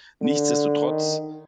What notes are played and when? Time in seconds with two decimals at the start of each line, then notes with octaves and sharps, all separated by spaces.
0.21 D3
0.87 D#3